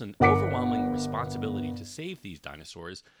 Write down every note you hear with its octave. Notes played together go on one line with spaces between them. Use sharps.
G1 A#4 F#5 D6 B6 C#7